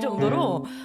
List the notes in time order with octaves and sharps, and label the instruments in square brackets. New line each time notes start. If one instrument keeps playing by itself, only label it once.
[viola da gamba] C#3